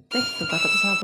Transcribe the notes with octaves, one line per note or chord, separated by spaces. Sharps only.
F6
E6